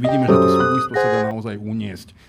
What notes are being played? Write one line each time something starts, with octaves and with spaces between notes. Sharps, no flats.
G4 D#5 G5
F#2 F#3 G4 A4 C5 D#6
F#6
G#4 C5 F#5 A#6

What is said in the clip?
Vidíme, že to súdnictvo sa dá naozaj uniesť.